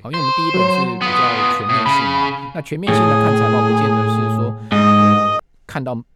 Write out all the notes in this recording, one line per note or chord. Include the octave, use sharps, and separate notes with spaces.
C5
F#3
B3 F4 D#6
A2
C#3 B5
A2 G#4
G#2 D#5